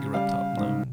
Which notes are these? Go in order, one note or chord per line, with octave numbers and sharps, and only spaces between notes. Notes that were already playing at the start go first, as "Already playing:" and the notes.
Already playing: C#3
G3 F5
G#2